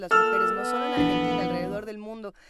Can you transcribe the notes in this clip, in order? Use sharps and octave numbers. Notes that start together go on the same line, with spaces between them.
A#2 A4 E6 F6
B3
A#1 E3 D4